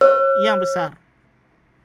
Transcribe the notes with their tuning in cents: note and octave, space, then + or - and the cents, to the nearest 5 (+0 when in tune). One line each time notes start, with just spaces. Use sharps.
C#5 -35 E6 +40